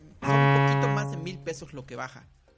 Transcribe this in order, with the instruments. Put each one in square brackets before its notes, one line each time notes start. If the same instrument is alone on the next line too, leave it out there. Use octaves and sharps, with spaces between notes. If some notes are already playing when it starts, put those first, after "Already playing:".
[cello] C#3